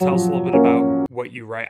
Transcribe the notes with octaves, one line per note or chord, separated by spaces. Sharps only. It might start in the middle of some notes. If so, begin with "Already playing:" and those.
Already playing: F#3
F3
A#3 C#4